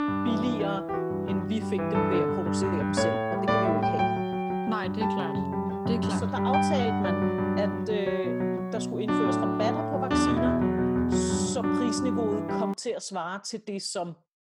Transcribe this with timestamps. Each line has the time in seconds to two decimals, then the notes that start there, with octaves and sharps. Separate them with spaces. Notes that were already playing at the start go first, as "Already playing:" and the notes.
Already playing: D4
0.08 G2
0.26 E3
0.42 E3
0.59 E3
0.77 E3
0.89 G4
0.93 E3 F#4
1.10 G2
1.27 G2
1.44 G2
1.61 G3
1.78 E3
1.94 G2 A4
2.13 D3
2.29 G2
2.46 G2
2.63 G2
2.80 G2
2.97 A2 C#5
3.14 A2
3.31 G3
3.48 A2 D5
3.65 G3 E5
3.82 A2 G5
3.98 F#3 G5
4.16 F#3
4.33 F#3
4.50 F#3
4.67 F#3
4.84 G2
5.01 G3 A5
5.18 C#3
5.35 F#2
5.52 G3
5.69 G3
5.86 F#2
6.03 G2
6.20 G2
6.37 G3
6.54 G2 G5
6.71 G2
6.79 F#5
6.88 G2
7.04 F#3 D5
7.22 F#3
7.38 G2
7.56 F#3
7.73 F#3
7.89 F#3
8.06 F#3 C#5
8.24 B2
8.40 F#3
8.57 F#3
8.74 B2
8.92 B2
9.08 F#3 D4
9.25 A2
9.42 F#3
9.60 A2
9.77 A2
9.93 F#3
10.11 E2 D4
10.27 B2
10.37 E4
10.44 E2
10.61 F#3
10.78 B2
10.96 E2
11.12 F#3
11.30 G2
11.47 G2
11.64 F#3 D4
11.81 F#3
11.98 G2
12.15 E3
12.31 E3
12.49 G3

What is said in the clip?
billigere, end vi fik dem ved at producere dem selv. Og det kan vi jo ikke have. Nej, det er klart. Det er klart. Så der aftalte man, at øh, der skulle indføres rabatter på vacciner, så prisniveauet kom til at svare til det, som